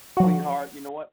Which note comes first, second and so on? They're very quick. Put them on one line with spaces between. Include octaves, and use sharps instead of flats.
F#4 F#3 F3